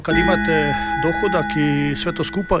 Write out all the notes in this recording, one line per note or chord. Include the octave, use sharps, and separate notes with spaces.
A1 G#3 E4 G#5 F#6 A#6 B6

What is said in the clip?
kad imate dohodak i sve to skupa,